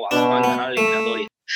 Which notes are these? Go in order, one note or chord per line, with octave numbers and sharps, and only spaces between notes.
B2 D4
B3
A3